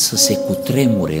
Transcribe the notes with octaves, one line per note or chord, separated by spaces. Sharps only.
C#4
C4
C#4
C#4
C4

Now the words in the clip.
să se cutremure